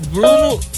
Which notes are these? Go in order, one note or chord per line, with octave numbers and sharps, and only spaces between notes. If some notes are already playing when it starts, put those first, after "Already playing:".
D#5